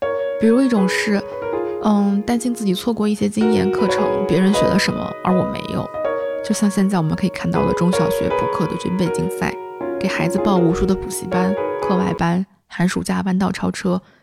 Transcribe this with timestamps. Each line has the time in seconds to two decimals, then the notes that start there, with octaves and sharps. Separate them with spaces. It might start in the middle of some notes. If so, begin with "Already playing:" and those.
0.02 A#4 C#5
0.77 G#4 B4
1.32 B4
1.42 A#4
1.53 F4 G#4
3.41 F#4 A#4
3.78 B4
3.89 C#5
3.97 G#4 B4
4.53 B4 D#5
5.29 B4 D#5
5.94 D#5
6.05 A#4 C#5
7.55 G#4 B4
7.93 A#4 C#5
8.30 G#4 B4
9.06 F#4 A#4
9.81 C#4 F4
10.18 C#4 F4
10.38 F4 G#4
10.56 F#4 A#4
11.31 A#4 C#5
11.57 G#4 B4
11.82 G#4 B4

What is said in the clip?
比如一种是，嗯，担心自己错过一些经验课程，别人学了什么而我没有。就像现在我们可以看到的中小学补课的军备竞赛，给孩子报无数的补习班、课外班、寒暑假弯道超车，